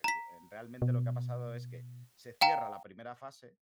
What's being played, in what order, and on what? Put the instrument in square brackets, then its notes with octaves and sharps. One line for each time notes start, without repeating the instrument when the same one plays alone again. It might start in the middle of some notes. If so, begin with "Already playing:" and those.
[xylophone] A#5 B6
[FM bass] B2
[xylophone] F5 G5 A#5